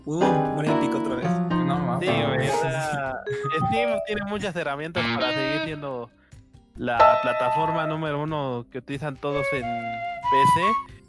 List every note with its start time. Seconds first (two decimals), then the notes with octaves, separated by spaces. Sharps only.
0.21 D#3 C4 D4 G4 G#4 B4
0.67 A#3 D4 E4 F#4 A#4
1.22 F3 F#3
1.51 F3 D#4
2.07 D2 A#2 A3 C4 D5
2.49 G#4 A#4
3.27 G#4
3.43 D#6
3.61 G5
3.76 D5
3.90 E5
4.97 A#2
5.21 D#4
7.00 D#5 E5 A5 E6
9.30 C#5
9.62 F5
10.23 B5
10.62 C#6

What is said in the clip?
boom, muere Epic otra vez. No mames. Sí, güey. O sea, Steam tiene muchas herramientas para seguir siendo la plataforma número uno que utilizan todos en PC